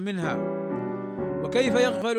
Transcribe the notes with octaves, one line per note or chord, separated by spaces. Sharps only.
E3 G3 C#4
B2 G3 D4 F#4
D2 D3 F#3 C#4 F#4
A2 F#3 C#4 F#4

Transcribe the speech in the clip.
منها. وكيف يغفل